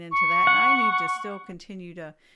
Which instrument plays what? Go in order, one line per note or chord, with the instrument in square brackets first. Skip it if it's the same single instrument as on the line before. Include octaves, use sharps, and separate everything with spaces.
[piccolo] C#6
[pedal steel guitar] F#5